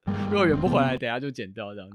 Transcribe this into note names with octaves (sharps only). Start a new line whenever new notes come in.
G2 G3 G#3 A#3
E1 C4
C3 B3 C4